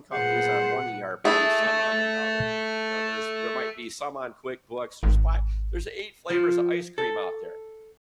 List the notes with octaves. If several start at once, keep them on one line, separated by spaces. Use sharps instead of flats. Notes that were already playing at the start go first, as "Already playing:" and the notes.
A#2 F#3 B3 G#4 C5 F#5
E4 G#4 A4 E5
G#1
F3
A4